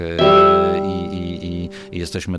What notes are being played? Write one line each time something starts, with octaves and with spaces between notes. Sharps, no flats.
G3 E5